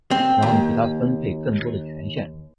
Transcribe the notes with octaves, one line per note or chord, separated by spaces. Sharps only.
C4
D#2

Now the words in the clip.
然后你给他分配更多的权限，